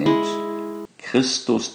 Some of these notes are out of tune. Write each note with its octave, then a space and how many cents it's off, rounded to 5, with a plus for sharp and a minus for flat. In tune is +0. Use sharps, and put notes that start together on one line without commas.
G#3 +0 E4 +0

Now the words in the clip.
nimmt. Christus